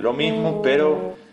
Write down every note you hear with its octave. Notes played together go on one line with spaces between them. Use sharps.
A3
G#3
F#3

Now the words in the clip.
lo mismo, pero